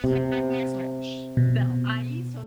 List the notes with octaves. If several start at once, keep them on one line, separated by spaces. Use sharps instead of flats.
C3
B2